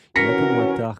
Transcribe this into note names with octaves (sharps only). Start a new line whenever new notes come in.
C3 E3 C#4 F#4 A#4 A#6 B6 C#7